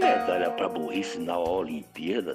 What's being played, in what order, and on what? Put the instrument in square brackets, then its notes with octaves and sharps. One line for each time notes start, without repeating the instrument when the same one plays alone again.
[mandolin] A#3 F#5 D#6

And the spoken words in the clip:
medalha para burrice na Olimpíada?